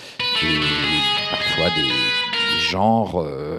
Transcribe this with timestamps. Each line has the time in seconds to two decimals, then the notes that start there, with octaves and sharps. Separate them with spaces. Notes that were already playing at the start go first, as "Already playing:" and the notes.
0.20 B4
0.35 A3
0.62 D3
0.84 G#4
1.18 D#5
1.42 G#4
1.90 B4
2.34 A#4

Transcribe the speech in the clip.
des parfois des, des genres